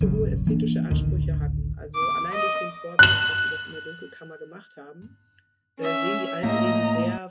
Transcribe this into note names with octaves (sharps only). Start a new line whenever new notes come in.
D#1 G#1 C#3 F#3
E3 A#3 D4
A1 D2 D3 D#3
D6
D#5
F#6 F#7
C#4 E5
A2 A3 A#3 D#5 A#5